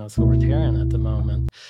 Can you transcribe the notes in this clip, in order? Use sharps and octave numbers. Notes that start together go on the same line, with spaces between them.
C#2 B2 A3 E4